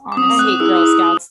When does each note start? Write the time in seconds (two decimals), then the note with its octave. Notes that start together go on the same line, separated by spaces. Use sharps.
0.12 D6
0.17 C4 D#6
0.39 F#6
0.60 E4 G#4 E6